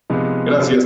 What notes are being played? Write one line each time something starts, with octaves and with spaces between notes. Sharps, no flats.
C3 F3 G#3 B3 D#4
C3